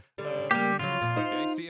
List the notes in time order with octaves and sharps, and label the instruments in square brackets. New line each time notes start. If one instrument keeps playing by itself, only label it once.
[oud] D3 G3
[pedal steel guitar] G3 G4 [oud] A#3
[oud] C#3 F3 F#3 [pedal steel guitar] F4
[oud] F2 A#2
D#4 C5